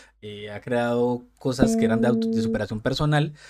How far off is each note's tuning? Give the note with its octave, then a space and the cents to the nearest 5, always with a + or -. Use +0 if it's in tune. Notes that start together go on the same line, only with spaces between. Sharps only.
A3 +45